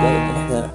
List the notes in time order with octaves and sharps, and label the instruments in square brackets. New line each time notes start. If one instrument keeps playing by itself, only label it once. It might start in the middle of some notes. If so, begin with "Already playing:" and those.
Already playing: [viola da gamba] D#3 [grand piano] G#5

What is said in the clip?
قال ان نحن